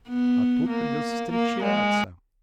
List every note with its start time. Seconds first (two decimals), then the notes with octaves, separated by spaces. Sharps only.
0.08 B3
0.69 A#3
1.31 A#3
1.63 G#3